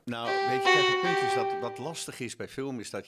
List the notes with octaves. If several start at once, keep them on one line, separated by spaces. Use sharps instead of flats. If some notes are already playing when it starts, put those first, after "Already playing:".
G4
F#4
G4